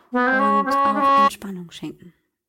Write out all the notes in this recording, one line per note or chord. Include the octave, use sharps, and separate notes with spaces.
B3
C4
C#4
C4
C#4
D4
C#4